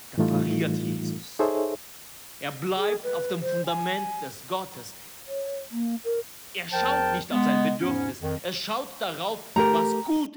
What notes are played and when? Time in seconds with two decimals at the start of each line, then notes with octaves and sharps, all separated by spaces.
0.18 A2 E3 G3 A3 D#4 F4
1.39 D#4 G#4 A4 C5 C#5 E5
2.77 G#4
3.04 B4
3.42 C5
3.66 G#5
5.27 C#5
5.71 A#3
6.04 A#4
6.72 E2 F3 A#4 G5 A5
7.31 G#3 B3
7.80 E2 G#2 B3 C#4
8.22 F2 D#3
9.56 A3 G4 A#4 A#5